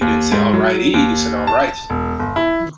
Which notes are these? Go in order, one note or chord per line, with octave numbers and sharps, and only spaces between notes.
D#2
G#2
F#3
D#2
A5
E1
G1
E4